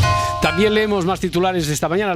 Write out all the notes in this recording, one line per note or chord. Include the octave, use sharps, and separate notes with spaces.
D#5 F5 G#5 C6 F#6
F6 G#6 D7 E7 F7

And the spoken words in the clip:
También leemos más titulares de esta mañana.